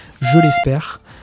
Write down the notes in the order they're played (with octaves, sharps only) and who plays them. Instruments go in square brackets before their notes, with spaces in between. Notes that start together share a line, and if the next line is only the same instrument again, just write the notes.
[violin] F5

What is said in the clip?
Je l'espère.